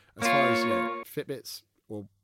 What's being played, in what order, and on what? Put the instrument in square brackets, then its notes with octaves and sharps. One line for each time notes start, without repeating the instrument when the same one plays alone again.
[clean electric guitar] A#3 F4 [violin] C#5